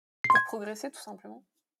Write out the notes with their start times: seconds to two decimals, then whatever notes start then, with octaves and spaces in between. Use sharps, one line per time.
0.24 C7
0.30 C6
0.35 G#6